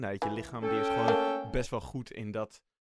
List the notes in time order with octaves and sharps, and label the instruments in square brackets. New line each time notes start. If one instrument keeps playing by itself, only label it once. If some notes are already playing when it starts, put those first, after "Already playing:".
[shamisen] E3
[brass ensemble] C#4 G5 [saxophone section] A4
[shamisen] A3 A#3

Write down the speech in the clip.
Nou, je lichaam die is gewoon best wel goed in dat